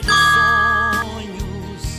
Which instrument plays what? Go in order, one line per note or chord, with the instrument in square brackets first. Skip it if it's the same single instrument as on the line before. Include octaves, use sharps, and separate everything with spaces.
[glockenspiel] D6 D#6 G#6